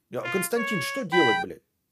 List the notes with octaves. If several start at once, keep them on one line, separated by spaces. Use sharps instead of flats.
F4
C#5
G5 B5